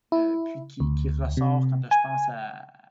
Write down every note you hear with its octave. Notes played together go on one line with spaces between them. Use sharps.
E4
D2
C3
G#5